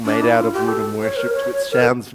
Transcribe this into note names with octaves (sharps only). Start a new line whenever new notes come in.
D4
E4
F4
G4
A4
C#5
A#4
C#5
A#4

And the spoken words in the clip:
made out of wood and worshipped, which sounds